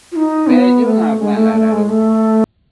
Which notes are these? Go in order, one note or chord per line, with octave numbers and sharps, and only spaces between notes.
F4
D#4
B3
A3
G#3
A3
A3
G#3
A3